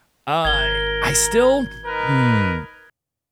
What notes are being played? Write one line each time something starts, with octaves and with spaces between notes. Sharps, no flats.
G#1 A#4 G#6 G7
D#4 A#4 B4